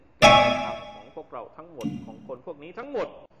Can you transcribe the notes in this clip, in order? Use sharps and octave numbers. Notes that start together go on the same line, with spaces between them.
D5 E5 G#5 C#6